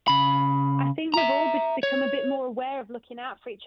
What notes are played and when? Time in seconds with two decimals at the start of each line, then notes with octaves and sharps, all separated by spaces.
0.08 C#3 B5
1.14 E5 A#5
1.83 C#5